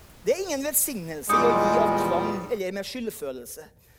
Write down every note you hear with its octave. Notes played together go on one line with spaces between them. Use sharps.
E2 A#2 G3 G#3 D#4 D6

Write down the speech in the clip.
Det er ingen velsignelse i å gi av tvang eller med skyldfølelse.